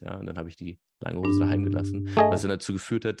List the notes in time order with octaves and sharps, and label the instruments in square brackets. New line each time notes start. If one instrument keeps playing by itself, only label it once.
[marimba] G2 D4
[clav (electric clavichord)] A3 G#4 D#5